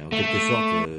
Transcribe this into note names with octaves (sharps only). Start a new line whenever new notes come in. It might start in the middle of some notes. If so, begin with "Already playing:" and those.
A3